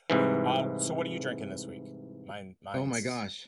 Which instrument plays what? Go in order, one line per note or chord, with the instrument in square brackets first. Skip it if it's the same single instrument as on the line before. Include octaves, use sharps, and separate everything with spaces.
[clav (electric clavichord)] C2 G#2 E3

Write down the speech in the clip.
uh, so what are you drinking this week? Mine. Mine's, Oh my gosh.